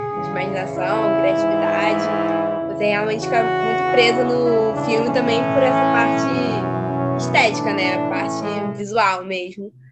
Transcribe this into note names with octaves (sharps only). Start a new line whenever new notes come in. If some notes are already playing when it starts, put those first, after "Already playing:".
Already playing: G#4
E2 C#3 E3
E4
G#2 E3
E2 C#3 E3
F#4
E2 C#3 E3
E4
D4
A2 E3 C#4
F#2 E3
C#4
B3
A2 E3 D4
D4
C#4
G#3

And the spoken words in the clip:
de imaginação, criatividade. Você realmente fica muito presa no filme também por essa parte estética, né? A parte visual mesmo